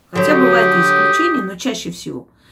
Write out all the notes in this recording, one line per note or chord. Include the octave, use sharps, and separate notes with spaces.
D3 F#3 G4 D#6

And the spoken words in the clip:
Хотя бывает и исключения, но чаще всего.